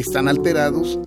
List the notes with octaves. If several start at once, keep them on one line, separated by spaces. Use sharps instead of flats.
F#3
D3
F#2
B3
F3
F3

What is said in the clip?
están alterados